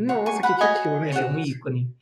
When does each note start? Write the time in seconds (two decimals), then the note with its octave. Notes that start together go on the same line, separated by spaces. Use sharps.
0.09 F#4 C#5
0.26 G#5 C#6
0.43 F#5 B5
0.61 F#4 C#5 D#5 G#5
1.12 F#4 C#5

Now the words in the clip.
Nossa, o que, que é aquilo, né? Ela gente? é um ícone.